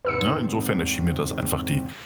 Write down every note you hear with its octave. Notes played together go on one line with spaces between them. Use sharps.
E2 G#2 C3 B4 E6 C#7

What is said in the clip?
Ja, insofern erschien mir das einfach die